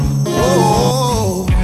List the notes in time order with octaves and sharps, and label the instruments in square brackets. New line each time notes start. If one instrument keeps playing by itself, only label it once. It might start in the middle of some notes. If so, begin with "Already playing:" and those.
[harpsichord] G#3 [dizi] F4
[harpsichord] F#2
[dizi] G#5
[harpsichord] C2 G#3